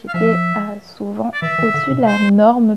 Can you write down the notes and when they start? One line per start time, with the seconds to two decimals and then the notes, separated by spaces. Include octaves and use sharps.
0.08 F5
0.13 F3 E5
1.34 D5
1.42 E3 E5
1.58 E3
1.74 D3
1.90 C3
2.07 C5